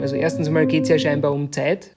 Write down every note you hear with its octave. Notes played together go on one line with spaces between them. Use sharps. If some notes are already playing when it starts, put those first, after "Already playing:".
Already playing: A2 C#4 C#5
C4
A2
A2 C4 C5
A2
A2